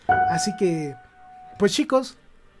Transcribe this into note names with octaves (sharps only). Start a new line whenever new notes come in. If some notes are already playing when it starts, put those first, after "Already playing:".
F#5 F#6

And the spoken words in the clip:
Así que, pues chicos,